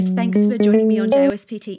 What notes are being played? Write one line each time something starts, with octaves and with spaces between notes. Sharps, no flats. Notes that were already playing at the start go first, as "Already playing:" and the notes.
Already playing: F#3
G#3
G#3
A3
C#4